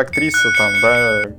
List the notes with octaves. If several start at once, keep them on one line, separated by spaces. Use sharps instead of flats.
C#7
F#6
C#7
C#7
C#7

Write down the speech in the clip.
актрису, там, да,